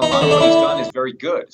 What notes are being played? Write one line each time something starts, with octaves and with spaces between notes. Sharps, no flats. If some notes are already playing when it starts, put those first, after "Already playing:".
D#4
C#4
D3
D4
E4